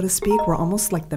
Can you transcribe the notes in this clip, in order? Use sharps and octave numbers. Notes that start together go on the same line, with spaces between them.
G4
A#5
D#5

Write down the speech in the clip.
to speak, were almost like the